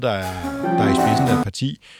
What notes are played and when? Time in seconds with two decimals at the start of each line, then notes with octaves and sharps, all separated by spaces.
0.23 G#5
0.42 C#4
0.63 F3 G3 G5
0.78 C4 E4 F#4 G4
0.97 E2 D4 E5 F#5
1.26 D3 B3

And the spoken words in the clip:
der er, der er i spidsen af et parti,